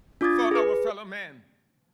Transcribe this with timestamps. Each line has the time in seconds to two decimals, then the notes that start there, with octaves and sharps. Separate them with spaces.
0.21 D4 F4 D6 D#6 G#6 A6
0.51 G#4 B4